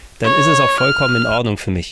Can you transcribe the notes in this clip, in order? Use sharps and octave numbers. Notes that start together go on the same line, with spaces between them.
C#5
F6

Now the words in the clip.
dann ist es auch vollkommen in Ordnung für mich.